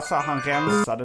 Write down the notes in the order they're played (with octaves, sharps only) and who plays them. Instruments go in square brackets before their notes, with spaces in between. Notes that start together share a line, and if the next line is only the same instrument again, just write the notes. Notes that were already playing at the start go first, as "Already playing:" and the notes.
[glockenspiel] F#6 C7
[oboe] D5 [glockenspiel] C#7 D#7 F7
[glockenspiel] G6 C7
[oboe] C5 [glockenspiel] B5 C#6 D#6
[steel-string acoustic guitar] G#3 [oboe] F5 [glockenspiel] A#5 D#6 A6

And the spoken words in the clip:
så här, han rensade